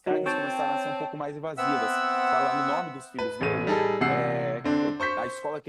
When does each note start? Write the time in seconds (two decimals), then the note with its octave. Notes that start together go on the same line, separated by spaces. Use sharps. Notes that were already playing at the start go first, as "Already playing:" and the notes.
0.07 D#3 F#3
0.26 C4 C#5 G5 A5
1.58 B3 C4 E5 F#5 E6
3.19 B4
3.41 A1 A2 D#7
3.67 G3 D#4 G#4 A4
4.01 A1 C3 F#5 E6 C7
4.64 D3 C4 D4
5.00 C5 C#6 G6 B6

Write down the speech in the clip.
cartas começaram a ser um pouco mais evasivas, falando o nome dos filhos dele, é, a escola que